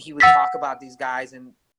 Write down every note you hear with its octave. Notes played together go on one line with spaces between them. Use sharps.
F#5 E6 A6 B6